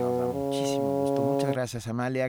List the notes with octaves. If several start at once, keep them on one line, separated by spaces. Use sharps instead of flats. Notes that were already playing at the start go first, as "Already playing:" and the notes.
Already playing: B2
C#3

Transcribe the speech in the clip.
Nos da muchísimo gusto. Muchas gracias, Amalia.